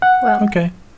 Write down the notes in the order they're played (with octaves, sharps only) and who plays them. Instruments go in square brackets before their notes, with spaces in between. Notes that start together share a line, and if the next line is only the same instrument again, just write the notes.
[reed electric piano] F#5